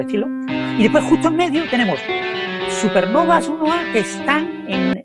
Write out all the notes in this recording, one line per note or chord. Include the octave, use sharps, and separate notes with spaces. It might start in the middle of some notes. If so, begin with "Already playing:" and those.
Already playing: C4
C3 D#4
G3
A3
B3
A3
C4 F#4
A3
G3
F#3
F#3 G4
E4
G3
D#4
A3 C4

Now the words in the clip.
estilo. Y después, justo en medio, tenemos supernovas 1A que están en